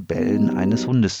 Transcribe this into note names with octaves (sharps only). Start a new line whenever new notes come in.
B3
D#4
G3
F#3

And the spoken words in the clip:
Bellen eines Hundes